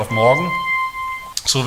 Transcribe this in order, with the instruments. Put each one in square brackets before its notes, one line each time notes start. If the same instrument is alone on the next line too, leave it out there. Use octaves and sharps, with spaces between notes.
[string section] C6